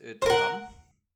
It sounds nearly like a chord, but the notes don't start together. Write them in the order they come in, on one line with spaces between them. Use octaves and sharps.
C5 A#4 F#5